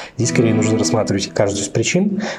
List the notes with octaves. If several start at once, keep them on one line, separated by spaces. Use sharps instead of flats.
E3 B3 E4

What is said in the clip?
Здесь, скорее, нужно рассматривать каждую из причин.